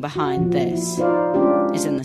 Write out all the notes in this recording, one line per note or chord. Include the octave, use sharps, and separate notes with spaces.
F#4
A#2 F3
E4
D#4 F4 C5 D5 F5
G#3 C#4 D4 F4 G4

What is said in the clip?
behind this? Is in the